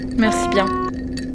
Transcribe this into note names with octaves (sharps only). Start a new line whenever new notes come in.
F4
F#4